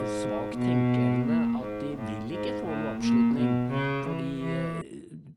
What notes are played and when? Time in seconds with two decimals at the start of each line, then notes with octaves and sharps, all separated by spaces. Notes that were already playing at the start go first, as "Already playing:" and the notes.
Already playing: G#2
0.55 B2
1.25 A#2
1.61 G#2
1.95 A2
2.30 G#2
2.65 A2
3.00 A#2
3.35 B2
3.70 C#3
4.05 E3
4.40 E3